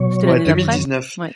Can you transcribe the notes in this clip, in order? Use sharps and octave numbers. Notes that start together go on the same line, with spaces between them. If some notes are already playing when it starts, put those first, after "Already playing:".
Already playing: B2 F#3 C#5
F#2 D#3 F#3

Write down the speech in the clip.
C'était ouais, 2019.